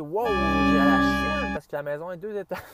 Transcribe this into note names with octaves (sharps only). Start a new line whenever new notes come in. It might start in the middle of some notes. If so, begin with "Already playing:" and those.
C2 G3 C#4 D5 G#5